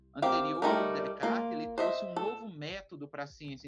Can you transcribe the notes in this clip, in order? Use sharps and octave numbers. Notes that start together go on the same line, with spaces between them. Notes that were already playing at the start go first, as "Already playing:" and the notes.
C4 G4 A#4 F5
G3 A3 D#4 E4 A#4
A#3 F4
C5 D#5 E5
A4